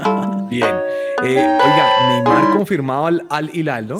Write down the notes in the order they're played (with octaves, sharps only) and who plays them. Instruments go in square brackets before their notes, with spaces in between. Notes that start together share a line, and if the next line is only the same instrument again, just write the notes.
[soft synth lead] G3 [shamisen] E4 F4 A4
[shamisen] D#4 F#4 D#5 [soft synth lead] C#5
[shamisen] B3
[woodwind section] D#4 [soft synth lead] C#5 [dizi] G5
[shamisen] B4 [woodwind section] C5 A5 B5
[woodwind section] G3 D#4 E4 [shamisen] G#4 [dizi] C6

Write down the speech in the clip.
Bien. Eh, oiga, Neymar confirmado al, al Hilal, ¿no?